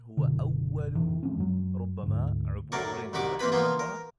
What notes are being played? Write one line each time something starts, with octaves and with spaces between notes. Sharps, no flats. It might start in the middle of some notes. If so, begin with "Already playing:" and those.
F#1 B2 D3
F1 A2 E3
F3 G#3 C4 C#4
F#2 F#3
D2 G#2
F#2 A2 F#3 A#4 D5 C#6
C2 D#3 F#4 B5 C#6 D6
E3 A#3 C4 B4 B5
E3 F3 A#3 B3 F4
A#4